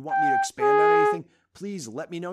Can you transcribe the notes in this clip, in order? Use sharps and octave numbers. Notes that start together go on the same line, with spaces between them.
G5
G#4